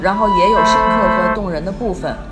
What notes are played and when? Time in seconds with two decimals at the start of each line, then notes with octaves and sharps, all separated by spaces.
0.13 B5
0.56 A3 C5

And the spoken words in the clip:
然后也有深刻和动人的部分，